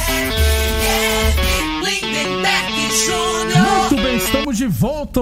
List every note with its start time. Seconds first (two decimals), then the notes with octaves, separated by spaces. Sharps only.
0.09 C3
0.30 A3
1.38 F#3
1.60 D#3
2.03 A3
2.25 F#3
2.46 F#3
2.68 A3
2.90 A3
3.98 F#3
4.26 A3